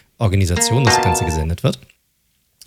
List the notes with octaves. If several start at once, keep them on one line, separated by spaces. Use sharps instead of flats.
A#3
B2 A#3 F4 A5